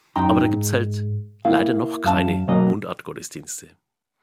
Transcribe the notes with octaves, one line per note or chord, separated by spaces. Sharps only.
F#2 D#4 G5 A#5 C6
G#2
A#3 E4 F5
F#2 F5 A5
B1 F#3 A#3 D#5